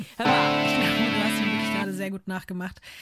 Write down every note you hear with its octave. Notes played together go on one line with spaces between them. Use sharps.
D3 A3 C4 E4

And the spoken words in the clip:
hör mal. Ich glaube, du hast ihn wirklich gerade sehr gut nachgemacht.